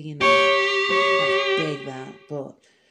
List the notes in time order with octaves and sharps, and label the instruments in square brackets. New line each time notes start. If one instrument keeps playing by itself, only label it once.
[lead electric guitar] G4 [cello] C#5
[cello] C#5